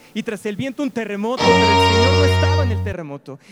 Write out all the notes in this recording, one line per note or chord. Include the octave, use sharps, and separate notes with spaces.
F#2 A#4